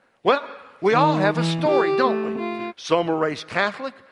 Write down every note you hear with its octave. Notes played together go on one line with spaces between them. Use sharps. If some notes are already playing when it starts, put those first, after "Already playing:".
D#3
E3
G4
A3
F4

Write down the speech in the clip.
Well, we all have a story, don't we? Some are raised Catholic,